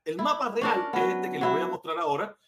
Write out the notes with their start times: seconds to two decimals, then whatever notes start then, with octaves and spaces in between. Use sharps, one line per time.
0.19 E4
0.61 C#4 D4 A#4
0.93 F#3 B3
1.41 F#3 E4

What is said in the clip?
El mapa real es este que le voy a mostrar ahora.